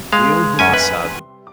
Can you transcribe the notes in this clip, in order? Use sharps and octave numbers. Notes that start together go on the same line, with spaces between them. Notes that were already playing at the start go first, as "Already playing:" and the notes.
G#3 F5
F#2 C#4 G#5
B4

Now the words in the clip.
Deus no passado